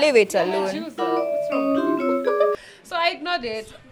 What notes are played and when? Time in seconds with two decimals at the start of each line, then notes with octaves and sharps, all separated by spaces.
0.98 E4 F4 A#4 F#5 B5 D6
1.17 D5 E5
1.52 C#4 C#5 D#5 D#6
1.75 D4 E4 F4 G4 E5 C6
1.97 C4 F4 C#5 E6
2.25 G#4 D5 D6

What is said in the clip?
leave it Yeah, alone. Chooser, what's wrong with you? so I ignored it.